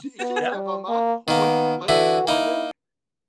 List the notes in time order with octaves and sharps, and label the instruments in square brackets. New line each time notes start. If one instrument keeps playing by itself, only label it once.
[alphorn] B3
G3
A#3
[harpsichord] D#3 A#3 [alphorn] B3
[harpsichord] D3 E3 E4 [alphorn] F#4
[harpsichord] A#3 D#4 [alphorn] E4